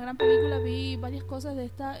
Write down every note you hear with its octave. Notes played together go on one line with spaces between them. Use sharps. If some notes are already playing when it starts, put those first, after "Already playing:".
F#2 A4